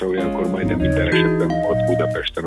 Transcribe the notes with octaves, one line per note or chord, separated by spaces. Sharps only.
G#3 C#4 F4
G#1 B3 D4 D#4
D#2 C#3 D#4 C#5
E3 E4 F#4 G#4 G6
D#5 F5
A#2 F#3